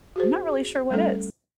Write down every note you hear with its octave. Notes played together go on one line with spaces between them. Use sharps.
F#4 G#4 C5
G#4
G3 A3 C#4 A4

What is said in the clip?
I'm not really sure what is.